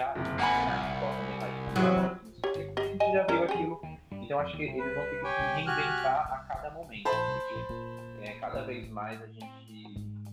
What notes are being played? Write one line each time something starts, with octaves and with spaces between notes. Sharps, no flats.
F#1 C3
C3 A#3 F#5 G#5 B5
C2
E2 C3 F#3
G4 C#5
G4 D#5
G4 D#5 G#5
G3 C#4 A#4
G4 G#4
B4
G4 C#5 G5 G#5
F#4 G4 G#5 F6 F#6
C5 A5 B5